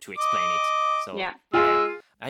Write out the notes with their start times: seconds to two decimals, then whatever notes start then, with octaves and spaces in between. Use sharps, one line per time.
0.18 D#5 D6
1.54 G#3 F4 G#4 E6